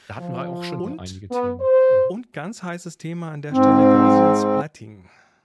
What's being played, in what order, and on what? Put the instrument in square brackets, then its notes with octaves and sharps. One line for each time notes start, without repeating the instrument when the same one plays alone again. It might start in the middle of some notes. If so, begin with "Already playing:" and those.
[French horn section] F3
B3
C5
[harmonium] G#2 C4